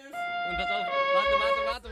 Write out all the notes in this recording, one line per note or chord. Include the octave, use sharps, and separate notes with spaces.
F5
C#5